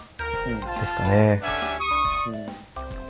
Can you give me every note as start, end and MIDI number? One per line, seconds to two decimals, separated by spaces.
0.19 0.59 70
0.66 1.21 65
0.66 1.21 81
1.42 1.75 55
1.42 1.75 61
1.42 1.75 62
1.42 1.75 76
1.42 1.75 78
1.42 1.75 80
1.80 2.26 85
1.80 2.26 87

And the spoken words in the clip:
うん。ですかね。うん。